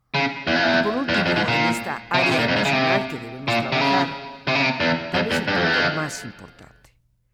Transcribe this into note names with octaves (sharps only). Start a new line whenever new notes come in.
C#3
E2
F2
E2
E2
F2
F2
G#2
A#2
C3
C#3
C3
A#2
F2
G#2
C#3
C3
A#2
C3
C#3
C3
C#3
C3
E2
F2
E2
G2
F2
E2
F2